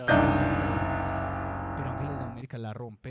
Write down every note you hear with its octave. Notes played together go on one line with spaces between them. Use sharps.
F#1 C2 D#3 D4 D#5 G6